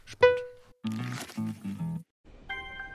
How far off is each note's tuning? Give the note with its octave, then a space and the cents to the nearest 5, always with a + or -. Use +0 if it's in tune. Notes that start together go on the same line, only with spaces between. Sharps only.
B4 +5